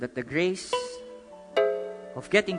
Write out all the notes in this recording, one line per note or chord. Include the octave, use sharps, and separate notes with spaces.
B4 B5
G#4 C5 E5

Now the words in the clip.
that the grace of getting